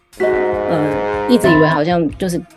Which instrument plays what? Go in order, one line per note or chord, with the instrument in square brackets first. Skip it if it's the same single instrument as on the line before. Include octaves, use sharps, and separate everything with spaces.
[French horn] G#2 [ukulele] F#4 D#5 [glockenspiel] B6
[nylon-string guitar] D#3 C4 [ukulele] E5 [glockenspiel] B5 C6 A6